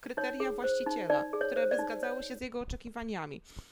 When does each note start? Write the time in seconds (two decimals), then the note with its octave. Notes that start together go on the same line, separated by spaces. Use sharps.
0.17 D#4 C#5
0.40 G#4
0.64 C5
0.86 D#4
1.10 D#4 D5
1.33 G#4
1.41 C#5
1.56 C5
1.71 D5
1.79 D#4
2.03 C#5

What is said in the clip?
kryteria właściciela, które by zgadzały się z jego oczekiwaniami.